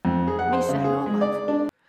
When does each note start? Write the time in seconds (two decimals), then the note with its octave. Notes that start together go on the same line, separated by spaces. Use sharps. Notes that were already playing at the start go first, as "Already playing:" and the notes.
0.05 F2
0.27 G#4
0.39 F#5
0.53 C5
0.69 C#3
0.84 G#4
1.06 G#3
1.21 D5
1.48 D4